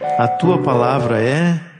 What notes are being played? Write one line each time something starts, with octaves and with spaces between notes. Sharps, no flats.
C5 D5 F#5
C3 D4 F#4 G4 B4
A4 C#5 D5 G#5 A5
D5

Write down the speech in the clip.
a tua palavra é